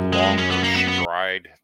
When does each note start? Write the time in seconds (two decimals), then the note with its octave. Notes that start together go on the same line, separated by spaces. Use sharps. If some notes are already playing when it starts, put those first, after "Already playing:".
Already playing: F#2
0.13 G#3
0.38 C#4
0.51 B3
0.63 A#3
0.76 B3
0.88 B3